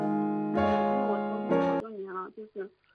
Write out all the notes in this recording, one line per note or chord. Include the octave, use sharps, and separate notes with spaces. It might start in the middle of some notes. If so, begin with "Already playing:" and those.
Already playing: D#3 G#3 F4
G#3 F4 C#5 F5
F3 C#4 A#4 C#5